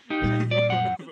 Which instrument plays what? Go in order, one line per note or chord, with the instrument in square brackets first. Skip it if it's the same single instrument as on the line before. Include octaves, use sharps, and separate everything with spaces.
[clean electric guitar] D#4 G4
[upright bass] A#2 G3
[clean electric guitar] D5
F#2 F#5